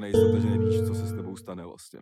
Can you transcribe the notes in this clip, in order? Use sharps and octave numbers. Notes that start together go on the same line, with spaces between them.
G2 A#2 A#3 A4 A#4